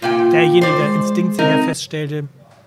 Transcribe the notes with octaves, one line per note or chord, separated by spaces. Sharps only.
A#2 A#3 F4 G5
C5 D5
G#3
C4 D#4 A#4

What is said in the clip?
derjenige, der instinktsicher feststellte,